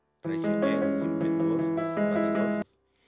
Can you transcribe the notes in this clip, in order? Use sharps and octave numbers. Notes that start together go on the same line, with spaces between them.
E3
G#3
C#4
C#4
E3
E3
E3
E3
E4
G#3
E4
G#3